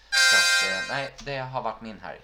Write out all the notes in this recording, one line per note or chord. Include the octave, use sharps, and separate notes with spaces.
C5 D#5 F5 G5